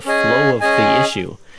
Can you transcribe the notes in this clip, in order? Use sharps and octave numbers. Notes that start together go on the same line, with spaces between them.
C#4 G#4 D#5 G#5
C#4 G#4 D#5 G#5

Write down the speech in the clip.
flow of the issue.